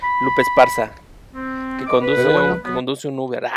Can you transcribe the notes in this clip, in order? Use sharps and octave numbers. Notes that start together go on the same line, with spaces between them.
B5
C4
C2 D#5 D6
B4
F#3 B3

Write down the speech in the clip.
Lupe Esparza. Que conduce, bueno, un, que conduce un Uber.